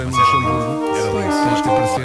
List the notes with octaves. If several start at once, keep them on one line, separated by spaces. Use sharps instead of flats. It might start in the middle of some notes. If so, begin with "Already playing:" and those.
C#6 D#6
A#3 D#4
G4 A#4
D4 D#4
C5 G5